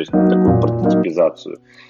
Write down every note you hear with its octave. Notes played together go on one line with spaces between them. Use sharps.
F#3 A#3 D#4
A#2
F#3 A#3 D#4